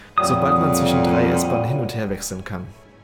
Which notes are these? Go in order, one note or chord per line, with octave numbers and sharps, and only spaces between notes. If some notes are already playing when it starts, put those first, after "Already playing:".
F2 A#2 F#3 G3 D#6